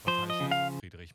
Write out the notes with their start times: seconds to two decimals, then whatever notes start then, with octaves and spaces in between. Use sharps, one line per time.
0.07 F3 C5
0.30 D#5
0.40 C#3
0.51 F5